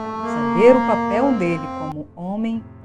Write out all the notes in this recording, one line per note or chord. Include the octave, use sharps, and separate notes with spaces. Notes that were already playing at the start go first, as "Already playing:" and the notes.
Already playing: A3
A#3
C4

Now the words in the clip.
saber o papel dele como homem